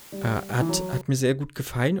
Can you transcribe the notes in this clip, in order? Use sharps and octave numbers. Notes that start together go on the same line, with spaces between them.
G3
E3
F#3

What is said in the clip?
Äh, hat, hat mir sehr gut gefallen.